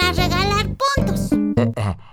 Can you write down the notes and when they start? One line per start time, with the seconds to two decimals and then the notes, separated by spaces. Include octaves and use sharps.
0.02 E2
0.17 G1 D2
0.97 F1 G2 B2 G3
1.32 G#3 B3 D4
1.57 A2 A#3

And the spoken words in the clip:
a regalar puntos. Eh, eh,